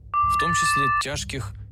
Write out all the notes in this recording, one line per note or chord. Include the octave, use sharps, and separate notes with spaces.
D6
A6
E7